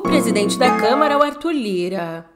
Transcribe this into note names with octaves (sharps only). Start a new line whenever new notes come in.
A#2 F#3 C4 E4 C#6
A3 G#5 D#6 C7
D#5 F5 A5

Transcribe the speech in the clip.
presidente da Câmara, o Arthur Lira.